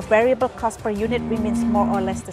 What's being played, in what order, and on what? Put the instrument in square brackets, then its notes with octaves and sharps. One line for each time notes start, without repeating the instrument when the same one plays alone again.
[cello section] D#2